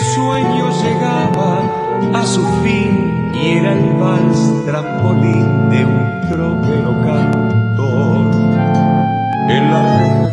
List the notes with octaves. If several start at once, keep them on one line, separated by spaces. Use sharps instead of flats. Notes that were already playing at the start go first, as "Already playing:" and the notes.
Already playing: A4
D3 F3 G#3
B2 G3 A#4
C#3 E3 A3 B4
C#3 F#3 A3 F5
A#2 F#3 A3 F5
F5
D3 F3 A3
G5
C#3 F#3 A3 G#5